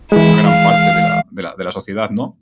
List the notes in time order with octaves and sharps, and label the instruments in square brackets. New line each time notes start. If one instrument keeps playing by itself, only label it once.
[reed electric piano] E3 G#3 [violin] E4
[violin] F5